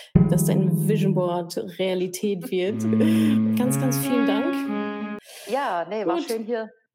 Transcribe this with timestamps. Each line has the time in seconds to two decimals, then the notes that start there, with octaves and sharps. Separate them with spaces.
0.15 D#3 F3 G3 G#3
2.70 A2
3.64 C#3
4.06 C#4
4.67 G#3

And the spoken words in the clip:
dass dein Vision Board Realität wird. ganz, ganz vielen Dank. Ja, nee, war schön hier